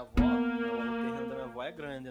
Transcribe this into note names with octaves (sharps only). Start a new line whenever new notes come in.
A#3 B3